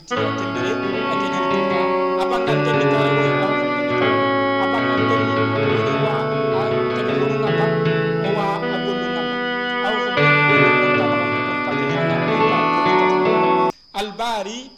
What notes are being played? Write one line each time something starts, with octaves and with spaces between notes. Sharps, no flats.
B3
A2 C#4
B2
G3
A3 C#4
G3
F#3
G3
F#3
D3 D4
C#3
C#3
B2
B2
A2 C#4
B2
A2
A2
A2
C#3 A3
B2
A2
B2
C#3
D3
C#3
A2
B2
B2
C#3
E3
E3
G3
B3
D3 D4
C#3
B2
A2 D4
B2
C#3 D4
E3
E4
B2
D4
A3
A3
B3
F#3
E3 A3
C#4